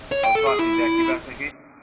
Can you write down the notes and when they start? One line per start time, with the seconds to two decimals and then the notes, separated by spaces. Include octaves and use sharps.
0.12 C#5
0.23 G5
0.35 A4
0.47 G#4
0.59 E4